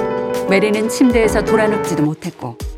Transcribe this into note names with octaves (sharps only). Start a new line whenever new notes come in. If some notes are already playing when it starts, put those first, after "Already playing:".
Already playing: C#2 B2 G3 A4 B4
B4
B4
C#5
B4
B4
F#1 E2 C#3 B4
A4
A4